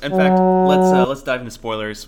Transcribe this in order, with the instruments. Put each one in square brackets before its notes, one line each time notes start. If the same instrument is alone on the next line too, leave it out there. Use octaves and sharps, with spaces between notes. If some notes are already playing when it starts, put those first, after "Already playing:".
[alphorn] F#3